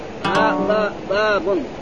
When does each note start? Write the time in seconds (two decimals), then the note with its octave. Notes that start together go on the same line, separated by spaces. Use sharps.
0.24 G3
0.35 F#3 D4
0.59 G3